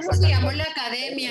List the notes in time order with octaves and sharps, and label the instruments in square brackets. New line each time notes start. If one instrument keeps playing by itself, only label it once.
[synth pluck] F#2